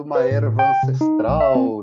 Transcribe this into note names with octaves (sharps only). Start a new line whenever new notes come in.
B4
A2
G5
C3
D#4
A#1
E5
C4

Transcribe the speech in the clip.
uma erva ancestral,